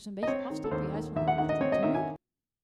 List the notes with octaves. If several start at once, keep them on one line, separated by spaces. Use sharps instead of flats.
D#5
C4 C#5
D#3
A4
D#2 C5
D#3
D#2 E5
F#5
D#3 F#5
D#5
C4 C#5
D#5
D#3 E5
G#5